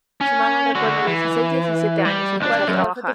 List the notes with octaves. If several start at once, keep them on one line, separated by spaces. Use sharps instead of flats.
C#4
D3 F#4
E3
G3
C#2 D4
F#2